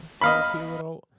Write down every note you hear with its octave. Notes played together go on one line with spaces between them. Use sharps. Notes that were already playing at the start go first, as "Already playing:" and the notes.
D#5 F5 B5